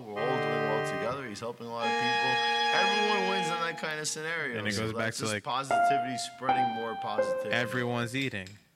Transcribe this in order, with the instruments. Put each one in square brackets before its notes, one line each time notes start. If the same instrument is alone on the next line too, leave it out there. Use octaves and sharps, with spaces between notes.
[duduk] D3 [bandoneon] G4 D#5 C6
[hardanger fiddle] A#3 G#5
[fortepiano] F5
G5
C5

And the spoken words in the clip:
We're all doing well together. He's helping a lot of people. Everyone wins in that kind of scenario. And it So goes back to, like- positivity, spreading more positivity. Everyone's eating.